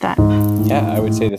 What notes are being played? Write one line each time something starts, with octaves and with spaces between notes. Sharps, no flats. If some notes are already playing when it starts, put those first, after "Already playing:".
G#2
A2
A2